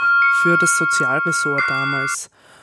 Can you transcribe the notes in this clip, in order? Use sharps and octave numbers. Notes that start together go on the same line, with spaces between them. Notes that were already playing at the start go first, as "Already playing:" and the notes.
Already playing: C#6 F6
C#7
D6 F#6 C7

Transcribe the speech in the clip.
für das Sozialressort damals.